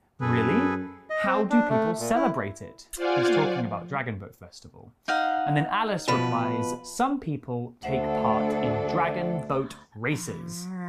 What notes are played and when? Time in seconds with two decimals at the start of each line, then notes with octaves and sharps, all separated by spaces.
0.21 F#2 G#4 A4 B4
1.10 D#5
1.26 C4
1.50 D4
1.69 A3
1.99 A#2
2.15 E4
2.95 F4 C5 D5 F5 F#5 G#5
5.08 D#4 F5 F#5
6.08 B2 F3 B4
7.83 D2 D4 A4 C5 E5 F#5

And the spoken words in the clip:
Really? How do people celebrate it? He's talking about Dragon Boat Festival. And then Alice replies, Some people take part in dragon boat races,